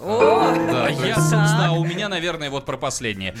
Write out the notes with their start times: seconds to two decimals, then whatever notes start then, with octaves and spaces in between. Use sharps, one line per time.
0.20 A#3 D4 F4 A4 A5
0.40 E3 E4 C5
1.16 D#3 F4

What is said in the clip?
О! Да, А я, есть- собственно, у меня, наверное, вот про последнее.